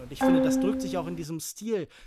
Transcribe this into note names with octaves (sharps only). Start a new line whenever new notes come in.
C4 C5